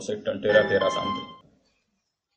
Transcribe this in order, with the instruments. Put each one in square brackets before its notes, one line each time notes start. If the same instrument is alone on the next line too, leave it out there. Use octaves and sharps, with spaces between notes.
[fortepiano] E3 G3 [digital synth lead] A6
[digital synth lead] C6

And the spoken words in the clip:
Sedan daerah-daerah santri.